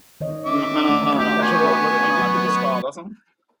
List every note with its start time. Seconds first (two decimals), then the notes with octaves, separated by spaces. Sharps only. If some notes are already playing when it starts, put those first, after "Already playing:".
0.21 D#3 C#5 D#5
0.46 C#4 E5 D6
0.89 A3 D4
1.19 F#4 G4
1.43 B3 G#5 C#6
2.22 F#3